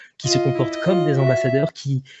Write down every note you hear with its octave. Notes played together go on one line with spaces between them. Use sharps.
F4 D#5
E4
D#5
F4
F#4 E5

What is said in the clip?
qui se comportent comme des ambassadeurs, qui,